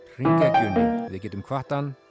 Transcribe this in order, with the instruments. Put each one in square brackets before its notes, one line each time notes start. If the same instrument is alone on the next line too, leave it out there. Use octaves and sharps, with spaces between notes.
[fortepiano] E3
D#5
G5
A#3